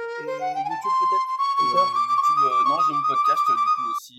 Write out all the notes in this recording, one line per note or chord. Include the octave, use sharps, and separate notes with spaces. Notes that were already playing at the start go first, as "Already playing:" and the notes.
Already playing: A#4
C5
F#5
G5
G#5
A5
C6
C6
C#6
C#6
C#6
D6
D6
C#6
D6
D#6
D6
C#6
D#6
D6
D#6
D6
D#6
D6
D#6
D6
D#6
D6